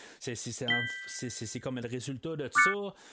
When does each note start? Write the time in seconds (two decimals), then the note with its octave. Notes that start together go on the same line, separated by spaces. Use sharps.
0.68 G6 B6 G7
2.55 D6 F6 F#6 A6 C#7